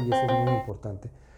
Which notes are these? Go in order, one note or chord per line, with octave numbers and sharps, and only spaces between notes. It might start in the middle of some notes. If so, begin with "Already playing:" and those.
Already playing: A#5
C4
C4
C4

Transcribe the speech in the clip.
y eso es muy importante.